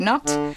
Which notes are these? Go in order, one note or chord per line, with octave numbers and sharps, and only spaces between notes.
D3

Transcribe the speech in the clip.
not,